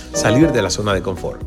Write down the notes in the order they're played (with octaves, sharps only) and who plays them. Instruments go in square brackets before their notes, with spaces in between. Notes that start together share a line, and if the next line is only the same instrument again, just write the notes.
[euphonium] D#3 [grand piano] D5
[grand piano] D#5
D5
A#4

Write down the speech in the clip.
Salir de la zona de confort.